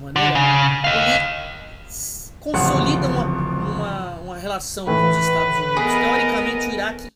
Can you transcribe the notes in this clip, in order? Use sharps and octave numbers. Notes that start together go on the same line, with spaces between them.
D3
C#3
D#5 F5
D1 A1 F2 C#3 F#5
A2 E3 B4
B3 G#4 A#4 D#5